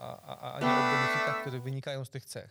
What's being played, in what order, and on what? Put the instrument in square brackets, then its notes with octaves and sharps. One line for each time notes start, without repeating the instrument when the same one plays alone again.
[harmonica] A3 D4 E5 [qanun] B3 G5